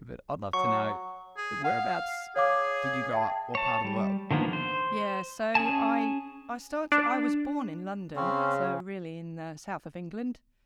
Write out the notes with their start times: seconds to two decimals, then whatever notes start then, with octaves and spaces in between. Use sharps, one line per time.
0.53 F#3 C#6
1.37 G#4
1.64 F5 F#5
2.36 G#4 C#5 F5 D6
3.13 E5 G5 A5
3.55 C#5 A5
3.84 G3
4.31 D3 D#3 F3 A#3 B3
4.53 C5
5.55 C#4 G#4 G#5 A5
6.92 D4
8.16 C#3 C4 C#4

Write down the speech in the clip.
But I'd love to know whereabouts did you grow up? What part of the world? Yeah, so I I started. I was born in London, so really in the south of England,